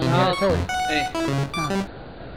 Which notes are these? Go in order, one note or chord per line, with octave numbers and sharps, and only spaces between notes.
C3
C#6
F2
F#5
E4
C#3
D6
G3